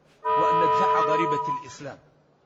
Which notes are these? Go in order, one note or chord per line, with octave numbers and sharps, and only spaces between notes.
A4 D#5 B5